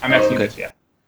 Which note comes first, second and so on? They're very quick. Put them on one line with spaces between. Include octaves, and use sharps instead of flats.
D#4 C#5 C5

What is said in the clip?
I'm asking okay. you this. Yeah.